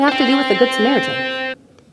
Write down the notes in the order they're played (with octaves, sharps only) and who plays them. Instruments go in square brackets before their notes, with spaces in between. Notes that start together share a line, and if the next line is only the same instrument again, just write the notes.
[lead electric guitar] C5 G5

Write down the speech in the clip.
have to do with the Good Samaritan?